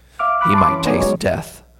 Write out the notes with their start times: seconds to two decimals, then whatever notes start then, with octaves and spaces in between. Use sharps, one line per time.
0.19 E5 F5 D6 F6
0.41 B5 D6 F#6
0.54 A5 B5 C6 D6
0.69 F#2 E3 C#4
0.85 B3 D#4 C#5 D5 G#5
0.98 F#3 G#3 C#5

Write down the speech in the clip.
he might taste death